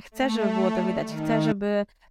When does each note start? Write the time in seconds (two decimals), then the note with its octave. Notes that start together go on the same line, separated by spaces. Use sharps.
0.11 A3
0.74 G3
1.06 D#3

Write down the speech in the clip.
chcę, żeby było to widać. Chcę, żeby